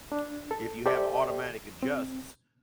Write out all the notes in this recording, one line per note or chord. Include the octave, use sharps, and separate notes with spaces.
D4
A4
G4 A4 C5 D5 E5 G5
C4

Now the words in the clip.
If you have automatic adjusts